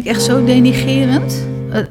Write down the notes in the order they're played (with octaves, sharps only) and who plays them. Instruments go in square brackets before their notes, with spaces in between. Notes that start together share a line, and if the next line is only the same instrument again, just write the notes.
[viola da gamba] C3 [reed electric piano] G#3 A#4